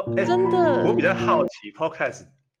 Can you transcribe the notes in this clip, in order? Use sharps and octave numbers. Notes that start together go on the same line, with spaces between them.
A#2
F3 A#5
F3 B5
A#2 A#5
A#2
F3
A#2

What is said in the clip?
真的。我比较好奇 Podcast，